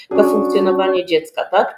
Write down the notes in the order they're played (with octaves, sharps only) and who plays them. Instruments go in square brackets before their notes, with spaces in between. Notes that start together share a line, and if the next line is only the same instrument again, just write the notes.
[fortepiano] F#3 G#4 [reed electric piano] C#4 [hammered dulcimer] D4 C#5 [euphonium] F#4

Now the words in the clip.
to funkcjonowanie dziecka, tak?